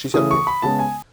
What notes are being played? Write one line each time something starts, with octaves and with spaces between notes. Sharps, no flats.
C#3 E3 A3 D#6
C#6
B5
C#3 G#3 B3 A5
G#5